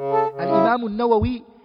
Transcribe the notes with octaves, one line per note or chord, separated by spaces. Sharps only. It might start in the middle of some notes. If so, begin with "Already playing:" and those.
Already playing: C#3
A4
C#3
E4